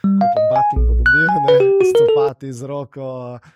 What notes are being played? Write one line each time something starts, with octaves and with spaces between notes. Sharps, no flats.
G3
F5
D#5
G#5
A#1
F#6
G#5
B4
G4
F#4
A#4
A4